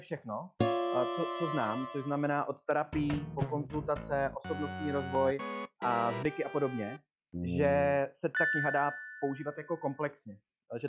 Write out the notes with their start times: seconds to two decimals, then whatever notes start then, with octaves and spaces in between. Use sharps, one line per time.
0.60 F4 C#5 D5 E5 C6
2.92 D#1 E2
3.12 D#1 D#3 F3 A3
3.40 B2 D#3 E3 A#3
3.70 G#1 C#2
3.96 A1
4.45 F#2 F#5
5.39 G#3 B3 C#5 C#6
5.82 G3 E4 A#4 B4
6.26 G4
7.34 F2
8.35 F#6 A6